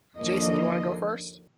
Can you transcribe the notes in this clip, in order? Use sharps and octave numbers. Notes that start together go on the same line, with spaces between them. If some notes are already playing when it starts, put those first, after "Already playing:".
D#2 D3 F3 A#3 D#5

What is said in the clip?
Jason, you want to go first?